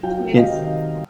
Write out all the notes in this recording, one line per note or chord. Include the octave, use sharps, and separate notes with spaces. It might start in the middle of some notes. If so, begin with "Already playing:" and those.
F#3 F5 G5
C3
D#5 F5
D#3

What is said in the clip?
In-